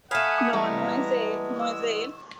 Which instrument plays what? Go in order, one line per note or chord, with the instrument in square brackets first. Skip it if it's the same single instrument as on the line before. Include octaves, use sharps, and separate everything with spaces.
[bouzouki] A3 F5 [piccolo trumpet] F#5 [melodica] G#5 B5 D#6
[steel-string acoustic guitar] E3 G3 B3 [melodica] G#3 [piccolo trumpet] A#5
[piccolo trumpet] E6